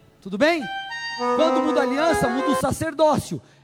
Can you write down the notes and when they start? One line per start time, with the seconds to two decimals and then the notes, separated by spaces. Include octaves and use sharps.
0.61 G5
0.90 A#5
1.19 B3
1.38 C4
1.66 B3
1.97 F5
2.08 G#4
2.25 F#4
2.38 C5